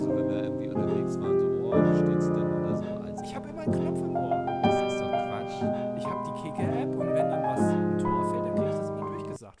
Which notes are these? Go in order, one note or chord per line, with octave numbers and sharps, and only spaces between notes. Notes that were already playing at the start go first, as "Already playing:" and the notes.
Already playing: C3 D#3 G3 D4 D#4
C5
C3 F3 G#3 G#4
G4
G#4
G4
F2 D3 F3 G#3 D5
B2 G#3
G5
F2 C3 F3 G#3
F5
F5
G5
B2 G3 G5
F5
B2 G#3 G5
C6
B5
C3 D#3 G3 G5
D5
D#5
F5
G5
G#5
G#2 F3 G#3
B5
G#2 D#3 G3
C6